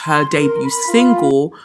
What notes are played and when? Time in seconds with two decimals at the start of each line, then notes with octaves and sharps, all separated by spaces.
0.03 C6
0.33 A#4
0.63 B5
0.87 F4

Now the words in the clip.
her debut single